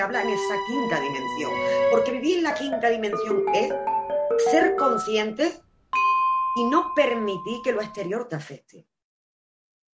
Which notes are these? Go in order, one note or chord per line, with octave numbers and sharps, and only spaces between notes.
G4 B5
A#3
B2
C#5
D#5
E5
A4
G4
G#5
C#5
A5
D5
A#4
F#5
G4
E6
C6 D#7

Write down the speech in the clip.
habla, en esa quinta dimensión. Porque vivir en la quinta dimensión es ser consciente y no permitir que lo exterior te afecte.